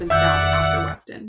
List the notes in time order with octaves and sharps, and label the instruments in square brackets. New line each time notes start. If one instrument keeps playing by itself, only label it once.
[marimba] F2 D#3 [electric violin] D5 F#5 [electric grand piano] E5 E6 G6